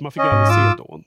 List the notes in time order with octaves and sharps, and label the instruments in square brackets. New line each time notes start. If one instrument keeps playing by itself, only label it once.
[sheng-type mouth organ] C#4 D#5
[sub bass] G#2
[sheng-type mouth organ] F4 D6 E6